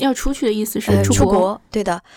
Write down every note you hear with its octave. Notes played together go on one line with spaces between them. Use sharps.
G2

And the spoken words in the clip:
要出去的意思是出国，对的。